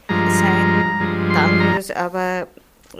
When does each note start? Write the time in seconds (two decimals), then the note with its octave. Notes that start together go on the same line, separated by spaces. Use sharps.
0.09 G2 F3 G#3 A#5
0.99 G2 F3 G#3
1.30 C6
1.60 A#5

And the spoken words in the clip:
sein. Dann wird es aber